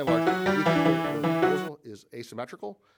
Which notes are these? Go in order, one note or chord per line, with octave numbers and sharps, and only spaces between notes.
E3 E4
F#3 F#4
G3 G4
E3 E4
D4
E3 E4
D3 D4
E3 E4
F#3 F#4